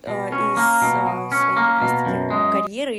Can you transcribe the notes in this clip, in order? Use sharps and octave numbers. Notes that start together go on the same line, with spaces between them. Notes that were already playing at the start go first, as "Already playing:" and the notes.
B2
C#4
A#3
B2
B2
C#4
A#3
B2
F#2
G#3